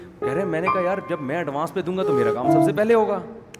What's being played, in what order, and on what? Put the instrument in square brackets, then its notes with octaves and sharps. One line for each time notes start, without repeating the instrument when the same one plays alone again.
[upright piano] G#4
C6 D6 D7
[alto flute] G#4
[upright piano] D3 [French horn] E4 [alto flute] F5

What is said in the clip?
کہہ رہے ہیں میں نے کہا یار جب میں ایڈوانس پہ دوں گا تو میرا کام سب سے پہلے ہوگا